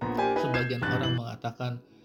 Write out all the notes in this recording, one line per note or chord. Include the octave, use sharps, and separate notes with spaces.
A#1 A#2 B3 A#5
A#3 D4 G4 C5 G#5
D#4 E4 B4 D#5 G#5
G6 G#6 C7 E7
A1 G2 F#6 A6 F#7
E3 F#7